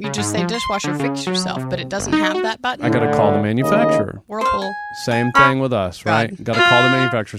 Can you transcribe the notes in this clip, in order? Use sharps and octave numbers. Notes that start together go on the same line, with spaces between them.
C#3
G#2
F3
C6
D3
C#3
F#3
C3
G1
D#4
F#4
A2 D3
A1 D#2 C#3 D#5
C5 F5
G#5
G#5
C#4 B5
F4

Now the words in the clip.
You just say dishwasher, fix yourself, but it doesn't have that button. I got to call the manufacturer. Whirlpool. Same thing with us, right? Got to call the manufacturer.